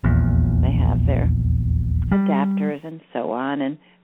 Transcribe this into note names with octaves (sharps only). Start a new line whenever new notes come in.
D#1 A#1 E2 A#2
G3